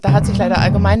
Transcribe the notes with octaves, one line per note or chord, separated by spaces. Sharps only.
C3 D#3 F#3 B3
D#1 G2 G3
A#3
D#1 A2 C#3 G3
F2